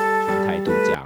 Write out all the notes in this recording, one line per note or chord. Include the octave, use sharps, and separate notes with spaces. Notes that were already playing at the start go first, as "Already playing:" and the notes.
Already playing: G3 A4
G3
A3 B4